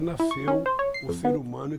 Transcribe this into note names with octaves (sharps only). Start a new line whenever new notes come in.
E4
C#6
C#4
C5
C#5
C7
F2
B3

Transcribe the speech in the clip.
nasceu o ser humano